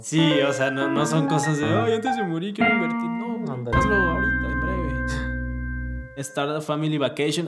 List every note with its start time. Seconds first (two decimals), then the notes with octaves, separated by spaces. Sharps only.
0.18 D4
0.31 C5
0.61 G6
0.81 E4
0.96 A#3
1.15 C#4
1.28 G#5
1.43 A#6
1.63 A2
1.76 F5
2.06 G5
2.60 A#3 F5
3.73 B1 D#3 C4 C5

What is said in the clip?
Sí, o sea, no, no son cosas de, ay, antes de morir quiero invertir. No, Ándale. hazlo ahorita, en breve. Start a family vacation.